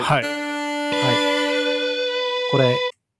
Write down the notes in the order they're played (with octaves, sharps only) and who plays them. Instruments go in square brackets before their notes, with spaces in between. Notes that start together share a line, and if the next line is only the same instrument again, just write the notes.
[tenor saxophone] D4
[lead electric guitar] B4